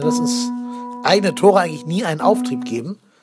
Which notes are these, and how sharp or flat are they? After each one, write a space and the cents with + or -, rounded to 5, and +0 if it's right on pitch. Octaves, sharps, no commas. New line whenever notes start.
B3 -20
B3 +10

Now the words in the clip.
dass uns eigene Tore eigentlich nie einen Auftrieb geben,